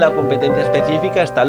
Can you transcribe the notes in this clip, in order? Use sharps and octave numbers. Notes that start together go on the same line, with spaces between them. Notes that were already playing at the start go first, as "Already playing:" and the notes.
Already playing: G3 B4
G4
B2
B4
G3 C5
D5
G3 D#5